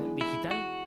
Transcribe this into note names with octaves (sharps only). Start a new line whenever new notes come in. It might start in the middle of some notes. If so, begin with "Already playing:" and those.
Already playing: E3 G#3 B3 D4
E4
F#4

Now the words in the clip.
digital